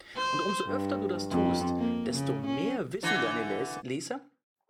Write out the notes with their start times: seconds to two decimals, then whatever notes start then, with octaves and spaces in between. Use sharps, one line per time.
0.17 C5
0.66 G2
1.31 F2
1.79 A#3
2.13 C#3
2.46 C#4
3.03 D3 E3